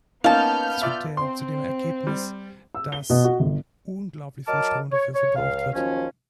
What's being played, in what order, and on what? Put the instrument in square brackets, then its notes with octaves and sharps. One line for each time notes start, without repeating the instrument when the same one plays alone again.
[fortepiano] A#3 C#4 D#4 [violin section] B3 F6 G6 [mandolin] F5 A5
[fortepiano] F4 D5 E5
[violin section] C4 [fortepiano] C6
[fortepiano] G3
[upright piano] E6
G7
B2
F#4
G1
[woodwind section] F#3 A#4 D#5 A5 D6 F6
C#5
C#5
C#2 F5
D#2 F3 F#3 C#4